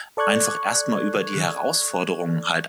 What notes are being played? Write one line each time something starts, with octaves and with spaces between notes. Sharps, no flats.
A4 D5 C#6 F#6 G#6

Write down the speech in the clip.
einfach erstmal über die Herausforderungen halt